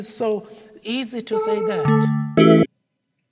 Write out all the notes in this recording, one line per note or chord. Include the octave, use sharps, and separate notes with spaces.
A4
D3 A3
E3 A3 C#4 F#4 G4 E5